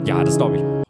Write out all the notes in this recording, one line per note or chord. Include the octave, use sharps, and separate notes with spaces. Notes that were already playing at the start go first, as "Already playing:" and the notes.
Already playing: C#3 E3
G#4
D#4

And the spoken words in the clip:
Ja, das glaube ich auch.